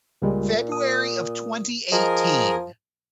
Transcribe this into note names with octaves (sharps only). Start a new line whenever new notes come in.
C#2 A#2 G3 G#3
D#6
F3 G#4 A#4 D#5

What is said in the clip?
February of 2018,